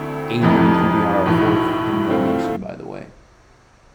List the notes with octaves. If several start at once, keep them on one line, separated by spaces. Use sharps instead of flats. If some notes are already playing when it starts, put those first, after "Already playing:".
Already playing: D2 D3 A3 C4 E4
F1 F2 E3
B1 A2 E3
D3 A3 C4 F4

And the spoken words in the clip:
89 QBR, fourth in the nation, by the way.